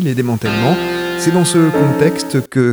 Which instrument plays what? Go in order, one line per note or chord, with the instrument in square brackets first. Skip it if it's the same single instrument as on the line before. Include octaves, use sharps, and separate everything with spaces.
[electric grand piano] C2 [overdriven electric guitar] F3
[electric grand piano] C#4 D#4 A4